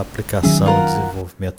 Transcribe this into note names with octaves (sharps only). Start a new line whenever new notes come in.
D#3 F#3 C#4 G#4 E5
F4 A#4 F#5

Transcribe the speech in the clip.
aplicação e desenvolvimento